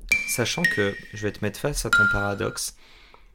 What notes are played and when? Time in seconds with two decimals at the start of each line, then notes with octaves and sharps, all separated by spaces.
0.12 D7
0.65 A#6
1.93 F6